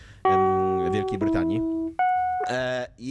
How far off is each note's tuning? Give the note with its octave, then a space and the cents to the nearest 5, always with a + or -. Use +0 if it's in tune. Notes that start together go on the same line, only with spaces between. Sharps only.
F#4 +40
E4 -20
F#5 -15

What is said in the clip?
um, Wielkiej Brytanii. E,